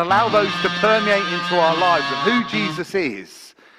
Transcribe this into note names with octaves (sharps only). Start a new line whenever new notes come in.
A#2
D#3
F3
D#3
C#3
D#3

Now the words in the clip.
allow those to permeate into our lives of who Jesus is